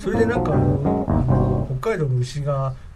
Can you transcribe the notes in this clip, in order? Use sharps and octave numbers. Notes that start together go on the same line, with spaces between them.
F2 A2 A#3
B1 F3 F#3
D2 G2 B2 G5
F#2 F#3 G#3
G1 D#2 A#5
G1 D#2 F#3 G3 C#4 C5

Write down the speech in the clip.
それでなんかあのあの北海道の牛が